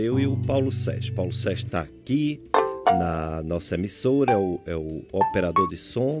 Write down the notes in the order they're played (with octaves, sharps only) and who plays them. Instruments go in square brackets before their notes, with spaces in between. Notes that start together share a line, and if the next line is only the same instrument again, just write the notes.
[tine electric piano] G2 B2
[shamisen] G4 A4 C5
A#3 F5 F#5
[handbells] G5
A5
C#6